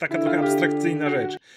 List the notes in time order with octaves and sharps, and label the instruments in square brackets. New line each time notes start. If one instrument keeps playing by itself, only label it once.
[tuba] D3 [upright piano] E4
[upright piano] F4
G4
F#4